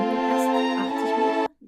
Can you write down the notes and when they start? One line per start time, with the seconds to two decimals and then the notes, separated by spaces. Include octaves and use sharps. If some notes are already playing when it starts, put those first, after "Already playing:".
Already playing: C4 F4 A4
0.19 A5
0.55 A#5
0.90 C#4 E4 A4 A5